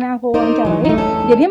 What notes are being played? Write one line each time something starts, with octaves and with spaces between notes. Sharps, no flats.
D#4 A#4 C5 D5
E3 F#3
A3 D#4
E2 C#4 A4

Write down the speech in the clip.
yang aku wawancarai jadi